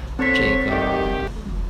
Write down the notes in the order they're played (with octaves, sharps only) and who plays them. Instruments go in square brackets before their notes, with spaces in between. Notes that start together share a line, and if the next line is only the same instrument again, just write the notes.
[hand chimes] C4 B6 [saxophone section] A4 C5 C#5
[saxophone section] D3 D#3 [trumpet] G4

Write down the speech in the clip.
这个。